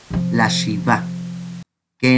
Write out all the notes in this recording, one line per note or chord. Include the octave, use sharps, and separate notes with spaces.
C3 F3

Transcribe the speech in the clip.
la Shiva, que